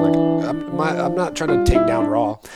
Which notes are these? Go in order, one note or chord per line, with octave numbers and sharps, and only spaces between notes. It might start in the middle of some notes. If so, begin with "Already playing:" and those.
Already playing: E3 D4
F3
G3 F4
E4
D4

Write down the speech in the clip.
Like I'm, my, I'm not trying to take down Raw.